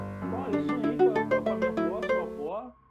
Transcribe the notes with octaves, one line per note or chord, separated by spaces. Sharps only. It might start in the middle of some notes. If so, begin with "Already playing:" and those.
Already playing: G1
F#2
D3 D4
D4
D3 E4
F#4
A2 A4
C5
A3 E5
C5
F#3 E4
D5
A3 C5